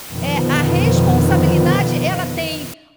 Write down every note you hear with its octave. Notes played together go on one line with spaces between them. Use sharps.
F2 B2 D3 D#3 F3 B3